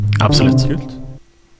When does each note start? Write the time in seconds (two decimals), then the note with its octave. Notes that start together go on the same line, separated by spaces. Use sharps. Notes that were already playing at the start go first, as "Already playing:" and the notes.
Already playing: G#2
0.29 D3
0.40 C3